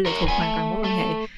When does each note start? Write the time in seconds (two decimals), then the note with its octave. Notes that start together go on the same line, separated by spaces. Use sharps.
0.06 A#4 C#5
0.28 B3 G#5
0.40 A3
0.84 A3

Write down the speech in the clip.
lệ thuộc hoàn toàn mối quan hệ